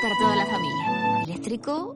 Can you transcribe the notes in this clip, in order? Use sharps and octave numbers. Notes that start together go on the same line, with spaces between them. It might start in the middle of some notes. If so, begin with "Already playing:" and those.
Already playing: B5
A2 E3 B3
B5
A2 F#3 B3 A5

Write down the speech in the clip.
para toda la familia? ¿Eléctrico